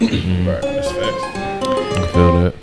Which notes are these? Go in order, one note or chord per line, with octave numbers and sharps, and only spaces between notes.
C#4
F3
C5
G#5
G3
C4
G#4
D5
C4